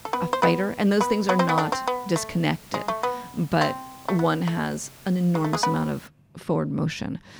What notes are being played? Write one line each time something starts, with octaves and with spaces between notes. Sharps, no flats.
A4
B3 B4
C5
B3 B4
B3 B4
B3 B4
C4 C5
B3 B4
D3 D4
C4
B3
A3
G#3
A3
B3
C4
A3
B3
A3
G#3
A3
G#3 G#4
B3 B4